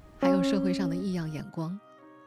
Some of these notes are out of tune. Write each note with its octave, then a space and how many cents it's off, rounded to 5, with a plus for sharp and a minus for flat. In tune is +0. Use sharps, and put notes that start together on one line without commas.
C#4 -25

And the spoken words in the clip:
还有社会上的异样眼光。